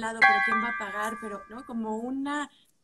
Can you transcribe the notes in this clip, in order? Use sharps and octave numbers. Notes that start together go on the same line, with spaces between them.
G5 C#6 G6 G#6 B6 C7
D6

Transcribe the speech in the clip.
lado, pero quién va a pagar, pero, ¿no? Como una,